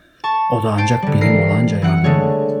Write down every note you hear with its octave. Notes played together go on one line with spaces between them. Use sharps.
A5 C#6
C5 G5 A5
D3 G3
E3 A#4 C7
E3 C4 F#5 C#7
D3 G#3 A3 C#5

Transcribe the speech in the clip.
O da ancak benim olanca yardımımla.